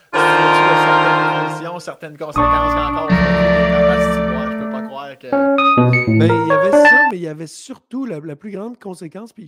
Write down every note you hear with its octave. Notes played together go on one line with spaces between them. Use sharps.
D3 D#3 F4 A#4 C5
A#1 D4 A5 C#6 D#6
C#2 F3 F#3 A3 A#4 D5
C#4
D#6
B2
C#7
A2
A#4
C#5
D4
A5